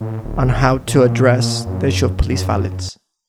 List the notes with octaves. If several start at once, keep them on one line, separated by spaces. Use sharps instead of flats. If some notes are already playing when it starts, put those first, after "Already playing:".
A2
D1
A#2
F#2
F#2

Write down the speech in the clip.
on how to address the issue of police violence.